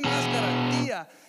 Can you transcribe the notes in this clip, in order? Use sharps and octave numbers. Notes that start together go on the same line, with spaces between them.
B2 G#4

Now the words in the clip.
más garantía